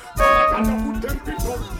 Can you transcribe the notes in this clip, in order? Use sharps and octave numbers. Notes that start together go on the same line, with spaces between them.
C#5 D#5
A3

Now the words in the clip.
From a gal no put them pit up